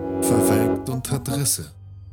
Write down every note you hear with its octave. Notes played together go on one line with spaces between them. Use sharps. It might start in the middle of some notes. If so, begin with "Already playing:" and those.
Already playing: F#2 E3
G#3 B3
A#3
G#3
A#3
G#3 B3
A#3 C#4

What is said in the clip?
verwelkt und hat Risse